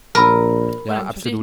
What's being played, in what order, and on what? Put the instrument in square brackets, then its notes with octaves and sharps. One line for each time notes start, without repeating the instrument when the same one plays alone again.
[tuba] A#1 [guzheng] A#4 [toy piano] A5 B5 E6